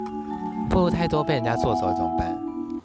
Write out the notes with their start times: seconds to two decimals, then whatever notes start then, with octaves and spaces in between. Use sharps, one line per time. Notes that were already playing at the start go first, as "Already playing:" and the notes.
Already playing: A3 F#4 G#5
0.09 D4
0.30 F#3 A5
0.52 A3
0.74 F#4
0.95 E4 G#5
1.12 E5
1.17 E4
1.29 E5
1.39 B3
1.44 F#5
1.60 B3 G#5
1.69 F#5
1.77 G#5
1.82 E4
2.04 E4
2.26 D4
2.48 B3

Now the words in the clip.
铺路太多被人家做走怎么办？